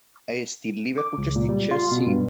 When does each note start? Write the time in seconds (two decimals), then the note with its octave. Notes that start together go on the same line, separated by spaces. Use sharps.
0.98 D6
1.18 C#2
1.36 A#2
1.49 G3
1.71 F4
1.91 B2
2.07 G2